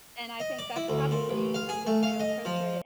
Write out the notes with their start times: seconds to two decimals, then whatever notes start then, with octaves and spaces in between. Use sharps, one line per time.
0.40 D#5
0.59 D5
0.76 E4
0.88 D2
1.11 A#2
1.29 A1
1.54 F5
1.69 G#4
1.87 A3
2.03 F5
2.20 D#5
2.45 F3